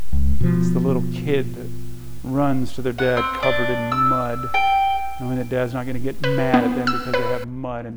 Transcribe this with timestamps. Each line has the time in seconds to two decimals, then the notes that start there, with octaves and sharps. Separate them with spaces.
0.13 C#2
0.41 B2 F3
2.98 F#5
3.17 C4
3.43 D4
3.92 E6
4.54 G5
6.24 B4
6.54 B3
6.87 E6
7.14 B4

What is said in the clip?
It's the little kid that runs to their dad covered in mud knowing that dad's not going to get mad at them because they have mud, and